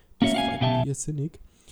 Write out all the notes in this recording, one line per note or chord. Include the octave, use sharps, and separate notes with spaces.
A#3 C#4 F#4 C#5 E5
F5 F#5 G#5
B1 B2 G4 E5 A5